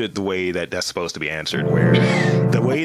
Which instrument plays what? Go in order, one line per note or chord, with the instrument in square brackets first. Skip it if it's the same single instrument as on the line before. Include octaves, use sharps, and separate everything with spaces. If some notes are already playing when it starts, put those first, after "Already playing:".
[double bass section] B2 D3 F3 F#3 A3